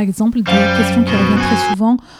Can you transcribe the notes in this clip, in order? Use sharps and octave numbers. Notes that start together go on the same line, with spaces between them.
F#2 G3 C5 F5
B2
F#4 G#5